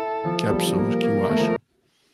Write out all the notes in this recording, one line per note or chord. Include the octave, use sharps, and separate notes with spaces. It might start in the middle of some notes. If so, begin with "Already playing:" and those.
Already playing: E4 A4
F3
G3
F3
G3
A#3 A#4
A#3
A3
F3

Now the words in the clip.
que há pessoas que o acham.